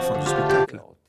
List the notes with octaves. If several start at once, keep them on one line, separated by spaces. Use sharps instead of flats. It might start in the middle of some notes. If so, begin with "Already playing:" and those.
Already playing: F3 F#4
D3
F4 G4
A3
G4